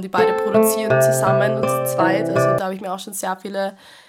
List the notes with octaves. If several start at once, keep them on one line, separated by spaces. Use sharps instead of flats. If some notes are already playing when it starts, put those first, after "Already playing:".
C4 A4
A3
C3
C3
C4 D5
E3
C3 D5